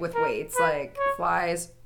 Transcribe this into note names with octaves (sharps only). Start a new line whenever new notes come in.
A#4
B4
C#5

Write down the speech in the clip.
with weights. Like flies